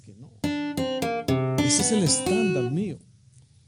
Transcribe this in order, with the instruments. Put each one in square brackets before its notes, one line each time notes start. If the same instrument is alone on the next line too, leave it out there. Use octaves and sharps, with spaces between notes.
[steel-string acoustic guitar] D4
C4
A#3
C3
D4
B3
C4
F#4